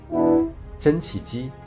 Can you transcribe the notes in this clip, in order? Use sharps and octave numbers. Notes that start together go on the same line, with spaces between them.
E2 B2 B3 D4 E4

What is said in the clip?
蒸汽机、